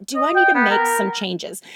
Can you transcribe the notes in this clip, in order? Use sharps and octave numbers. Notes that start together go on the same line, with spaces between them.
D#5
G5
B3
A#4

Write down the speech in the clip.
Do I need to make some changes?